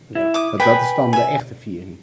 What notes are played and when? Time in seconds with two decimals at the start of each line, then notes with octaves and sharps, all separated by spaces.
0.15 E4
0.34 D6 D#6
0.60 B4 G5 G#5
1.13 E5 G#5